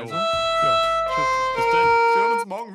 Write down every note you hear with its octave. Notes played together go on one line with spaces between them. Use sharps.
E5
C5
A#4